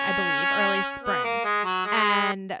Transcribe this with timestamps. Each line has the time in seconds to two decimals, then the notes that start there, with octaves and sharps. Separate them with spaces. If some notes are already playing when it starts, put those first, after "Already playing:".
Already playing: C#4
1.03 B3
1.24 A#3
1.44 G#3
1.65 F#3
1.85 G#3